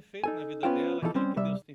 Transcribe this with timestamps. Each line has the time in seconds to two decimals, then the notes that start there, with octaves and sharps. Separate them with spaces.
0.24 D#4 A4 G#5
0.63 B3 C#4 F4 C5 F5 G5
1.02 E3 F3 D#4 E4 A4
1.15 G3 C4 C#4 C5
1.36 C2 G3 E5